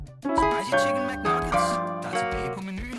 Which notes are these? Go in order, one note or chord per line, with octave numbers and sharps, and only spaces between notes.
C#4 E4
E4 G#4 B5
G2 C#5 C#6 G6
E2 G#4 D#6
G2 F3 D5 C6 D6
F#3 A#3